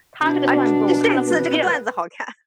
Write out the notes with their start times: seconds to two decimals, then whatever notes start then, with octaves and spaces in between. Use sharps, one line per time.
0.22 B2 D4
1.27 B4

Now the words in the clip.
他这个段子我看了五遍。这个段子好看。